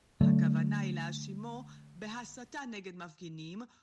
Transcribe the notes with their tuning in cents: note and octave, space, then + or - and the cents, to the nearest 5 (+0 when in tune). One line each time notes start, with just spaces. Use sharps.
D3 +0 F#3 +30 A3 +0